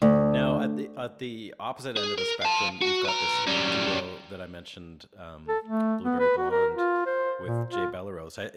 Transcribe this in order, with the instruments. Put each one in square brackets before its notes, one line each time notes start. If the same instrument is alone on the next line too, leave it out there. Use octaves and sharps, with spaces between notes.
[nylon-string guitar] D2
[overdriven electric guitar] G#4
A#4
F5 A5
F#4
B4 A#5
F#2 G3
[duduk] A4
A3
B3
B4
F#4
A#4
F4
C5
A#2
F4